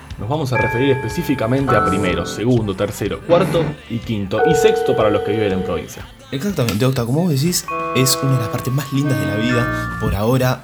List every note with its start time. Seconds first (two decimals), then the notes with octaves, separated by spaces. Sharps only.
0.55 D2 G#2 A5 G#6 D7
1.68 F1 C3 A3 D4 C5 F#5 C#6 E6
3.30 E2 D3
4.38 A4 A#4 F#5 F#6
7.68 E3 C#6 D#7
9.05 C#3 D#4
9.49 A#1 D6 F6 A6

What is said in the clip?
nos vamos a referir específicamente a primero, segundo, tercero, cuarto y quinto, y sexto para los que viven en provincia. Exactamente, Octa, como vos decís, es una de las partes más lindas de la vida por ahora.